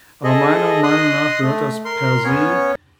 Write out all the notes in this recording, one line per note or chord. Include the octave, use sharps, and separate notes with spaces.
G#4 A4 D#5
D#5 C6 D#6 F#6
A3
A#4 C6
B3 C#4 C#5